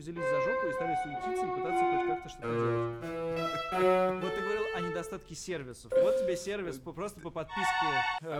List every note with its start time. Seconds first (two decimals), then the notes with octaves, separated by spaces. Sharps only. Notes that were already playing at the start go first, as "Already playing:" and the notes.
0.17 C5
0.79 F#5
1.17 F#4
1.66 F4 F#5
2.42 A#2
3.02 E3
3.37 E5
3.71 F#3
4.22 A4
5.92 C5
7.46 F#5 A5 A#5 C#6